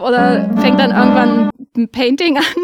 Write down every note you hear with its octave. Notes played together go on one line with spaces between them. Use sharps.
F#3 G#3 C#4
A#3
G3 A3 D4
G#3 A#3 D4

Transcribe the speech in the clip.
Oder fängt dann irgendwann ein Painting an?